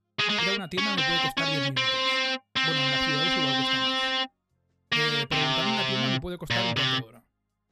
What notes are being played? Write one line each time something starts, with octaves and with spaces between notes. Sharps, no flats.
G#3
G#3
A#3
C#4
C4
C#4
C4
C4
A#3
C3
A#2
C3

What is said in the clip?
ir a una tienda me puede costar 10 minutos. Bueno, en las ciudades igual cuesta más. Eh, preguntar en la tienda me puede costar un cuarto de hora.